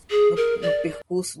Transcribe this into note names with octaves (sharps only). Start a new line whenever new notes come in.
G#4
A#4
D5